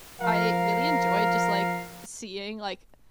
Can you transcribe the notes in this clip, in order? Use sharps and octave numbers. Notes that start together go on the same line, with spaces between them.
F3 A#4 F5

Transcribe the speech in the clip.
I really enjoyed just like seeing like